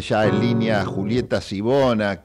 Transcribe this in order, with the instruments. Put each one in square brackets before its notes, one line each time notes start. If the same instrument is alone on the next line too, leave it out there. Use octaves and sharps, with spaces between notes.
[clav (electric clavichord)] A#2 C#3 F#3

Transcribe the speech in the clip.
ya en línea Julieta Sibona,